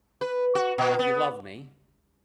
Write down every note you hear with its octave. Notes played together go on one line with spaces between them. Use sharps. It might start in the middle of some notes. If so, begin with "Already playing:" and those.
B4
F#4
A#2
B3